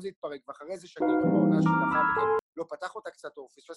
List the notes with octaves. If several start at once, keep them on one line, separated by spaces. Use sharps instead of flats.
D#4 F#4 B4 F5
E3 G3 A#3 C4 D#4
A#5 D6 F6
B5 E6 F6 G#6
A4 G#5 C6